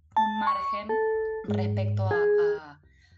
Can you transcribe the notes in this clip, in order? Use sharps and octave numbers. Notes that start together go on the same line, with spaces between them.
A5
C#6
A4
G#2
G#4